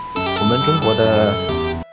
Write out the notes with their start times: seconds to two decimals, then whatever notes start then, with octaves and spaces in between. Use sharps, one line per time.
0.16 F#2 A4
0.26 G4
0.36 C#3 A4
0.61 G3
0.82 F#2 A4
1.05 F#2
1.26 C#3
1.48 E2 G4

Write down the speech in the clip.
我们中国的。